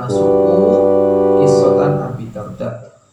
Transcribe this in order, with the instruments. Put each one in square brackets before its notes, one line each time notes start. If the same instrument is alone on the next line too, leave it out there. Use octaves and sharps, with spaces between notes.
[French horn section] G2 F#4 G4 B4 D5